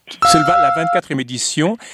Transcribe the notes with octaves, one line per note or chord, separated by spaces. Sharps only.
F5 E6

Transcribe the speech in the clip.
c'est la 24e édition.